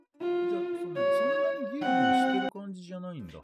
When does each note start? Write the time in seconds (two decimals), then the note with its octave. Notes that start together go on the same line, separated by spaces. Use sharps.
0.20 F4
0.96 C#5
1.81 C4 F#5